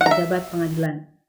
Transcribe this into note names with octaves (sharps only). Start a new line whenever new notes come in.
F#5
A#5
E5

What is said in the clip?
pejabat pengadilan.